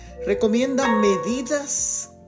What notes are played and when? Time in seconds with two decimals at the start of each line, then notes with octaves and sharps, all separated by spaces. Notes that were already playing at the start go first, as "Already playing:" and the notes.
0.17 B4
0.83 C#5 A#5